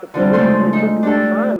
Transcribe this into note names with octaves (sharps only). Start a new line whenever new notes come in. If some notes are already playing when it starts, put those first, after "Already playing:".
D3 F3 G3 C4
C#3 G#3 A3 A4 C6 G6
D#4
D4 G4 A4